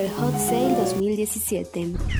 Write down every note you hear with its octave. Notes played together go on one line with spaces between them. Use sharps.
G#3
D3
G#3 F#5
F3 F#5
F#3 F5
D5
B2
C#5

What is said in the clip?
el Hot Sale 2017.